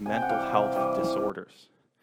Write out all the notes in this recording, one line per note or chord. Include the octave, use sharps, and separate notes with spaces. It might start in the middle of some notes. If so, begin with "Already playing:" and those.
C3 G#5
G5
F#5
E3 G3 F5 G5
C3
E3 G3
E3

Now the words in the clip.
mental health disorders.